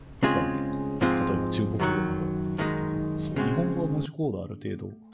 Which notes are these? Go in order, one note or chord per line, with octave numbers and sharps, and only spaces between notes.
C#3 G#3 C4 F4 G#4
G#2 F3 G#3 C4 F4
F#2 D#3 F#3
F#2 D#3 G#3 D#4
C#3 G#3 C4 F#4